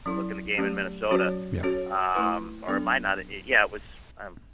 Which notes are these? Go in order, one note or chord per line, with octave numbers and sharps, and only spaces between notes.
F#3 C#4 E4 A4
F#3 A3 C#4 G4
F#3 C#4 F#4 C#5
C#4 F#4 A4 C#5
A3 E4 B4
F#3 B3 D4 A4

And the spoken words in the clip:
Look in the game in Minnesota, Yeah. um, or it might not. It, yeah, it was. Um,